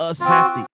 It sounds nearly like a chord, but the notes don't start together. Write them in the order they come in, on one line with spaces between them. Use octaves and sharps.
F4 C4 F#4